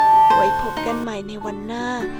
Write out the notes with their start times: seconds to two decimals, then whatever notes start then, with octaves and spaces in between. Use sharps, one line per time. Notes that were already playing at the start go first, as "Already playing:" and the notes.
Already playing: D#5 A5
0.30 C5
0.77 D#4